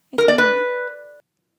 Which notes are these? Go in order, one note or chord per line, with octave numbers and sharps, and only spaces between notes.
A#4
D5
B4